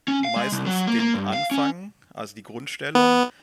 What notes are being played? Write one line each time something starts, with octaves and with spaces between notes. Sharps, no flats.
C#4
F5
G#3
C2
F#3
A#3
A#3
G2
F5
C#4
B3